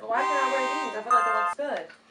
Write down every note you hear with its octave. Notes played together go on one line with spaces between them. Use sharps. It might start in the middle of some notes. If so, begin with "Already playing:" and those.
D#4 G4 C6
C5 F5 A5 D#6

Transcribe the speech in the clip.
But why can't I wear these? I feel like it looks good.